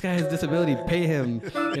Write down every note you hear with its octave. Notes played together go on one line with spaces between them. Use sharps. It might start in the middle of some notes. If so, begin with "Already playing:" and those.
F#4 A#4 C#5
E3 F3
D4 E4 D5 F5 E6